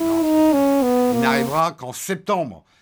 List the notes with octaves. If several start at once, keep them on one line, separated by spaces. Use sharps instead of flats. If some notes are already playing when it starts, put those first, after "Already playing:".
Already playing: E4
D#4
C#4
B3
A#3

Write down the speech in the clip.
Non, je déconne. Il n'arrivera qu'en septembre.